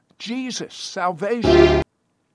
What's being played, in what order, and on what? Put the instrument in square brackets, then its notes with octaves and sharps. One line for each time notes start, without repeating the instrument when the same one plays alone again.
[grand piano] D1 E5 [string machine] F4 G4